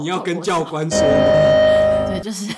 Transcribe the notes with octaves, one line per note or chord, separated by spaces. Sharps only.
D#1 G#1 C4 D#5